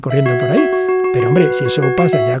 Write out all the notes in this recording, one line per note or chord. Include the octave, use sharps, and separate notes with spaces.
E5
F#4
E5
F#4
F#4
F#4
F#4
F#4
B4
B4
F#4
F#4
F#4
E5